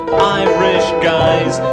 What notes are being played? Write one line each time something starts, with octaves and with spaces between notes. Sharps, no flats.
A#4
F2 G4 A4
F2
F3 A4 B4
F2
G2 A4 B4
F3
G2
G2
C#5
F3 A#4 C5
F3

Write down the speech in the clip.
Irish guys.